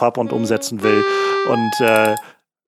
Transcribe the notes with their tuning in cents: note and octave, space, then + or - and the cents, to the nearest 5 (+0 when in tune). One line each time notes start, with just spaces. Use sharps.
C#4 -5
G4 +5
G#5 +20